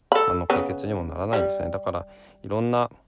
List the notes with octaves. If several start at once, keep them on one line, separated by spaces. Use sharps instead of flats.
A4 B5
C#3 B3
G3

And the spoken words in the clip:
何の解決にもならないんですね。だからいろんな